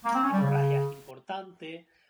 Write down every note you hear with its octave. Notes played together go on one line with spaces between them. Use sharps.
A#3
C4
C#4
G3
C#3